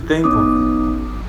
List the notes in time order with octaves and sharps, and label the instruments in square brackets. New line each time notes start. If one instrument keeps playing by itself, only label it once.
[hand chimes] B3 C#4 D#4 D6 D#6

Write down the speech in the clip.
tempo.